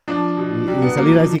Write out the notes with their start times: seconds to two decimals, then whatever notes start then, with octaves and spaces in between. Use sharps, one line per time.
0.08 F3 D4
0.37 B2
0.68 F#3 G3
0.82 B3
0.97 F#3 A#3
1.12 F3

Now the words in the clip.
Y, y salir así